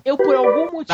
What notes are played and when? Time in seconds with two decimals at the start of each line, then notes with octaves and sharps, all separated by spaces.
0.19 G4 B4
0.44 B4 D5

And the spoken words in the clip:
Eu, por algum motivo.